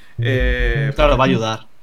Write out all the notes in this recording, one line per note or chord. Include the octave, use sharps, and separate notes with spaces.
A#2
G#1
F1
C#3
E1
F#3